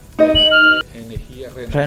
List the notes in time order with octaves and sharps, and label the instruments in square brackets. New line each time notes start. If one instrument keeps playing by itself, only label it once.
[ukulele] D#4 D#5
[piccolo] F#7
F6